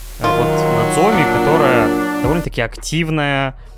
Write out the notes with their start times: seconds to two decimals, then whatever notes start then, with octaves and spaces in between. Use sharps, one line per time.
0.24 D#3 F#3 F4
1.12 A#2 D4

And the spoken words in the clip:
э, вот Надзоми, которая довольно-таки активная